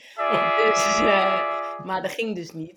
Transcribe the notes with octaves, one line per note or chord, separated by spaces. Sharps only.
F4 G#4 D5 E5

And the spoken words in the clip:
dus, maar dat ging dus niet.